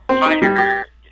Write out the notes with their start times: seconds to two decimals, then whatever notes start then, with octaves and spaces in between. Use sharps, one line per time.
0.09 C4
0.26 D#4
0.42 G3
0.58 G4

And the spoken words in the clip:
fighter,